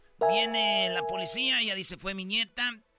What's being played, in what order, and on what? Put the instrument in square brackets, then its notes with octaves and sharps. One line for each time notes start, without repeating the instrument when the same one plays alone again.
[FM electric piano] A#4 E5 G#5